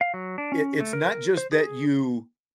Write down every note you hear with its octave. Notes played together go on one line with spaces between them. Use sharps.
F5
F#3
D4
C#4
A3
A#4
C5
G#4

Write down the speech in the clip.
it, it's not just that you